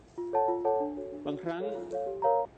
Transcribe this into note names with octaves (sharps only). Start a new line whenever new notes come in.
F4
A4 C#5 F#5 A5
F4
A4 C#5 F#5 A5
D4
F#4 A4 C#5
D4
F#4 A4 C#5
F4
A4 C#5 F5
F4
A4 C#5 F5
G4
A#4 C#5 F5 A#5